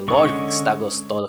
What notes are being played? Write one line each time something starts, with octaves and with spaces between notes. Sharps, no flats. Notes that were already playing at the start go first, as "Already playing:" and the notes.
D3 G#3 C#4 C#6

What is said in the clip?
lógico que está gostosa